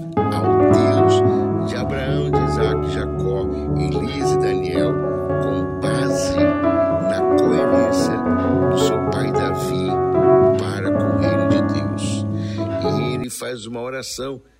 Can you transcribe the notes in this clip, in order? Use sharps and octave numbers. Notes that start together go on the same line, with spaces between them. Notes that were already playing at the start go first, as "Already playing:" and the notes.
Already playing: E3
G#2 G#4
E3 F#4
D4
G#2 E4
E3 F#4
G#2
E3
D2
D3 F#3
D2 G#4
D3 F#3 A4
D2
D3 F#3
D2
D3 F#3
F#2 G#4
D3 F#3 F#4
F#2
D3 F#3 D4
F#2 C#4
D3 F#3 C#4
F#2
D3 F#3 C#4
F#2 C#4
E3 D4
F#2 E4
E3 E4
F#2 F#4
D4
E3 B3
C#4
F#2 C#4
E3 B3
F#2 B3
B3
C#3 F#3
C#4
F#2 A4
C#3 F#3 G#4
F#2 G#4
C#3 F#3
F#2 F#4
C#3 F#3 E4 F#4
E4
G#2
E3
D4
G#2 C#4
E3 C#4
G#2 D4
E3
G#2
E3
F#2 E4
D3 F#3 G#4